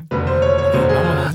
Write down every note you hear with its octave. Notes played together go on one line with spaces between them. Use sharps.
F1 D#2 D3 F#3 B4
C5
C#5
C#5
F1 D#2 D3 F#3 C5
G#4
F4